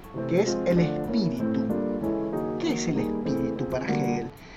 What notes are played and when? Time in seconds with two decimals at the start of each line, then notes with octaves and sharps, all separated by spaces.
0.14 C3 E3 A3 C4
0.45 F3 G#3 C4 F4
0.76 D3 F3 A3 D4 F4
1.08 A#3 C#4 E4
1.39 A2 E3 A3 C4
1.69 G3 A#3 D4 F4 A4
2.01 E3 G#3 C#4 E4 A4
2.31 D#3 F#3 A#3 D#4 G#4
2.63 D#3 F#3 A#3
2.93 D#3 G3 A#3 D#4 G#4
3.25 E3 A3 C4 E4 G#4
3.56 C4 F4 G#4
3.87 D3 G3 A#3 D4 F#4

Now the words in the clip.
que es el espíritu. ¿Qué es el espíritu para Hegel?